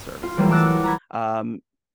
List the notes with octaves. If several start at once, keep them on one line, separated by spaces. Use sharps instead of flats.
F4
E3 F#3 G3 A3 A#3
A5 D6 E6 F#6 A6 A#6
F#4
A#5 B5 G#6